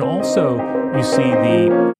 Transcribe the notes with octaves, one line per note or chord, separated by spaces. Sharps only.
C4
D#4 G4 C5 D#5
C4
D#4 G4 C5 D#5
C4
D#4 G4 C5 D#5
C4
D#4 G4 C5 D#5
F3
A#3 C#4